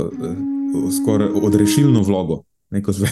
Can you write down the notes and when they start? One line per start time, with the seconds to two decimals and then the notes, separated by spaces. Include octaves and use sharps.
0.11 C#4
0.15 B3
0.33 C#4
1.21 D#4